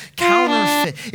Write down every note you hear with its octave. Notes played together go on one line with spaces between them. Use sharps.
F4
D4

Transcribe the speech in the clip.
counterfeit?